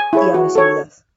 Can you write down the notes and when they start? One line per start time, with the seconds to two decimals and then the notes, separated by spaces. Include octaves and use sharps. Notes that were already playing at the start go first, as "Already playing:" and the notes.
Already playing: G#5
0.13 E4 G#4 C#5
0.34 F#4
0.55 A4 C#5